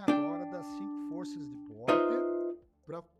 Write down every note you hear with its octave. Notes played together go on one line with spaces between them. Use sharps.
D4 G5
D#4 F4 B4 C5 D#5 E5